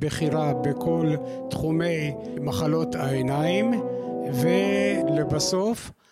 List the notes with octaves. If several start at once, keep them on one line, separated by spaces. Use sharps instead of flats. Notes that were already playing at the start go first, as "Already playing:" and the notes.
A2 F#3 B3
F#2 D#3 F#3 B3
E2 D#3 G3 B3
B2 F#3 C4
A2 F#3
F#2 E3 G3
E2 C3 E3 G3 A3
F#2 E3 G3 B3
F#2 F#3
E2 D#3 G3
E2 C3 F#3 D#4
B2 G3 C4
B2 F#3 B3
A2 E3 G3 B3
A2 G3 B3
G2 F#3 C4
F#2 D#3 G3 E4
E2 D#3 F#3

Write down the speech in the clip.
בכירה בכל תחומי מחלות העיניים ולבסוף